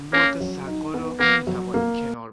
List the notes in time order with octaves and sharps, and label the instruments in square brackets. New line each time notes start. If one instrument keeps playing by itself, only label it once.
[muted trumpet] A#3 [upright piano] C#4
[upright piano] F#3
D#4
B3
[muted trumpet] A#3 [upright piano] B3
[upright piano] F#3
A#3